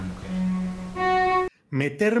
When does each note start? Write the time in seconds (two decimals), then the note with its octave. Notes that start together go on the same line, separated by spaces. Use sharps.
0.24 F#3
0.98 F#4